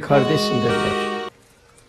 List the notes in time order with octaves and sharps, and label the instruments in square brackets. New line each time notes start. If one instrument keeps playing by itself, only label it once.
[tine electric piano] G#3 [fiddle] F#4
[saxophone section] D#4 G4 A#4